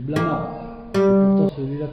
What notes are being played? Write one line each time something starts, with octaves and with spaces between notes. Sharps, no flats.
A#3
G3